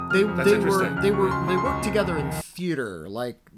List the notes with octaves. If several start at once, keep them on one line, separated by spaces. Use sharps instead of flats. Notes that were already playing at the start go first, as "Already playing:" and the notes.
Already playing: F2 C3 D#6
F3 F6
F2
C3
F2
C#3 F#6
C#2 F6
F#3 C#6
C#2 C6
C#3 C6
C6
C#2 C#6
C3
F2
D#3